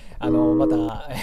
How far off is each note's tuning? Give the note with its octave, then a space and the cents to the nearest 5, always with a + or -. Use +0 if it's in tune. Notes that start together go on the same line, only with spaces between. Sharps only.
D#4 +25 G#4 -10 B4 -15